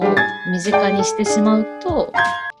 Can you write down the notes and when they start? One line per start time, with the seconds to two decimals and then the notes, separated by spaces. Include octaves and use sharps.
0.02 G3 G#3 D4 G4
0.17 G#5 G#6 A6
0.71 G#3 D5 G5
0.99 A4
1.26 D4 G#4
2.14 F5 A#5 C6 G6 G#6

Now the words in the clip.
を身近にしてしまうと、